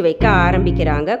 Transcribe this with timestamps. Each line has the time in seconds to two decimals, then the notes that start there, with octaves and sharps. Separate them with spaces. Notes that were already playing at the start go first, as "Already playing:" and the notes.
0.21 A#1 C#3 F3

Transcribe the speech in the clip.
வைக்க ஆரம்பிக்கிறாங்க